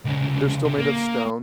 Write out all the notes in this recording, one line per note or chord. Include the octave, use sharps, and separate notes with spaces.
C2 C#3
C3
A#3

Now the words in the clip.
they're still made of stone,